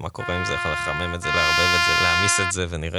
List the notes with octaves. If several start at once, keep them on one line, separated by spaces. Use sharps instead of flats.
F4
F4